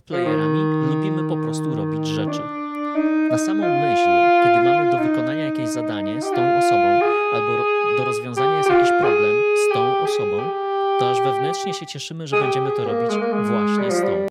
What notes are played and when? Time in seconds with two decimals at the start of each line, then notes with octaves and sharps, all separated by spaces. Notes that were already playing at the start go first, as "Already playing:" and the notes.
0.13 F3
0.25 D#3
2.28 D4
2.95 D#4
3.29 D#4
3.62 F4
4.98 D#4
6.22 G4
6.33 F4
7.02 G#4
8.37 G4
8.66 G4
8.70 F4
9.04 G#4
9.71 G4
10.06 G#4
10.39 G4
12.32 G#4
12.42 G4
12.66 G#4
12.87 A#3
13.10 G#3
13.21 A#3
13.32 G#3
13.78 G3
13.90 F3
14.03 G3